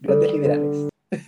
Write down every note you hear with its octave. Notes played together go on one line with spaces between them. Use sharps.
G3 A4
D3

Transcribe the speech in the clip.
grandes liberales.